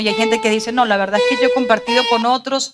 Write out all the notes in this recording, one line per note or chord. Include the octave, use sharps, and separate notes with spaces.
A4
B4
A#4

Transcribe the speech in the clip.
Y hay gente que dice, no, la verdad es que yo he compartido con otros